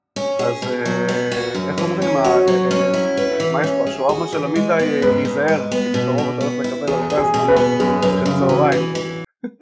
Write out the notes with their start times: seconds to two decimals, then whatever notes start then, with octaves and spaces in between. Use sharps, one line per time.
0.16 C#4
0.39 G#4
0.62 B2
0.85 F#3
1.09 B3
1.32 F#4
1.55 F#2
1.78 E3
2.02 C#4
2.24 F#4 C#5
2.48 F#3
2.71 C#4
2.94 E4
3.17 B4
3.40 E3
3.64 C#4
3.87 G#4
4.09 F#4 G#4
4.32 E3
4.55 G#3
4.79 B3
5.02 G#2 B4
5.25 G#2
5.48 G#3
5.71 B3
5.94 B2
6.18 B2
6.41 B3
6.64 E4
6.87 E2 G#4
7.10 E2
7.17 G#4
7.34 B2
7.48 B4
7.56 B3
7.80 F#2 G#4
8.02 F#2 B4
8.11 G#4
8.26 C#3
8.41 F#4
8.49 E3
8.72 E3
8.95 E3